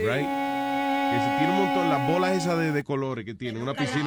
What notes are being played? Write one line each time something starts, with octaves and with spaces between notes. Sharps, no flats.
C#4 F#5